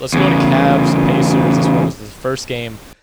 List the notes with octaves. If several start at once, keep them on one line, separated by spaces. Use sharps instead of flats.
E2 C#3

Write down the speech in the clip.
Let's go to Cavs Pacers. This one was the first game